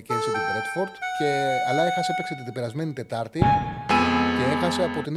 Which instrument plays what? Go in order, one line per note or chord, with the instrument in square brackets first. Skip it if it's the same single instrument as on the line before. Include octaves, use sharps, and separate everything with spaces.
[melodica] A4
G5
F#5
[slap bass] A#2 C#3 A3 [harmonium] G#5
[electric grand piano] F2 G#3 B3 G#5 E6 D#7